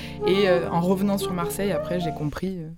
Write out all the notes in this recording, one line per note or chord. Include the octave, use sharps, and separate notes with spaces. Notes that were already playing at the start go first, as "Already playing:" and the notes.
Already playing: D#2 D3 F3 A#3 D4
G#4
G4
F#4
G4
G4
G#4
A#4
D5
D#5
F5